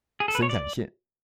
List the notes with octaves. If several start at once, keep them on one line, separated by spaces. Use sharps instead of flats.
G#4
A4
B4
C#5
D5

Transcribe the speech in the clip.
生产线